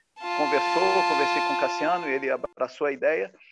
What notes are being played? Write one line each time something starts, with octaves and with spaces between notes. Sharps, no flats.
F4 A5